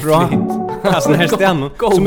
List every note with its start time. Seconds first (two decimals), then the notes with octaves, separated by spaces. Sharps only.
0.31 A2 F#3 A3 C#4 F#4
0.50 F#4
0.69 A4
0.87 C#5
1.05 D3 G#3 B3 D4 D5